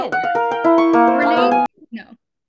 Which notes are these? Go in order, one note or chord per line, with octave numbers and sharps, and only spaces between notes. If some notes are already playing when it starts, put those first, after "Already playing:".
F#5
F5
A#4
G5
E4
C#6
A#3
C5
F5
B3
G#5